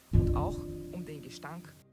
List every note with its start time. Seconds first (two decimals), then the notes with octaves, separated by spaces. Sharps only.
0.13 F2 D3